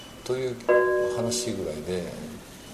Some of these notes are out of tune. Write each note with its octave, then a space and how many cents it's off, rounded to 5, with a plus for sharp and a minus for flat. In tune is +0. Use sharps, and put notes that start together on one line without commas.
F#4 +0 B4 -35 D5 +35